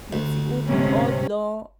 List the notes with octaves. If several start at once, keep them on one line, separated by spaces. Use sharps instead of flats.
D2
G#2 C3 C#4